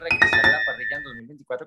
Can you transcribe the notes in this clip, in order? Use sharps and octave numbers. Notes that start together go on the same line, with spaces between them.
D#7
A#6
A6
A6